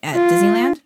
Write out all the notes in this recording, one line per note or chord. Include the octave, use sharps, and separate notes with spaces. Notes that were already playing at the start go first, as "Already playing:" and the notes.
F4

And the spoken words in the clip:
at Disneyland.